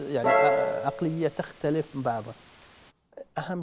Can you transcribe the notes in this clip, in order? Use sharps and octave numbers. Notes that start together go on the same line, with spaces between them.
A4 C#5 E5 F5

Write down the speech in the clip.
يعني عقلية تختلف من بعضها. أهم